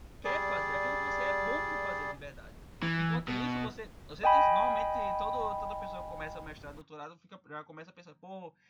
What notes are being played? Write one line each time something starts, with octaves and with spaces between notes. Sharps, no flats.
G3 G#4 D5
E3
B2
D#5 G5 G#5 B5